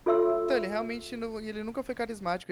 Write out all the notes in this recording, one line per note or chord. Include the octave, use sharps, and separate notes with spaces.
F4 A4 C#5 E5 C6 E6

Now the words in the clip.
Então, ele realmente não, ele nunca foi carismático,